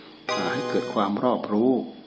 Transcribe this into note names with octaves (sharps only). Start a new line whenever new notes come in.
B2 G4 G#4 B4 D#5 C6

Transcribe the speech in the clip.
ให้เกิดความรอบรู้